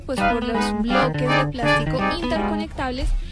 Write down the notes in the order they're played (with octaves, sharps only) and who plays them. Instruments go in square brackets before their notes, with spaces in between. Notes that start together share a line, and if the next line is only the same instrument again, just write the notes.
[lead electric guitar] G3 [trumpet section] D#4 B4 F5
[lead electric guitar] B3
B3
[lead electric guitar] G#3 [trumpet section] B3 D#4 B4
[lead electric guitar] G3 [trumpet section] B3 D4 G#4 D5 F5
[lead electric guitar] D#3
D3
[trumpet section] C4 D#4 G#4 D5
[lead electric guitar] D3 [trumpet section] D4 G#4 D5
[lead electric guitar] D3
D#3
[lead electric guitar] G3 [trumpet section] C4 D#4 G#4 D5
[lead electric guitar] B3
[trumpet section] G3 B3 F4 [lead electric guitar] G#3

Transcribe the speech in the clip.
pues por los bloques de plástico interconectables,